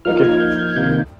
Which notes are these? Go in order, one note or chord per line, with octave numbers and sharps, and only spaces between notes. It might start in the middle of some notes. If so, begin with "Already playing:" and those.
F3 A#3 D#4 F6
G#6
G6
G#6
C3 D#3 A#3 G6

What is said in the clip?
OK.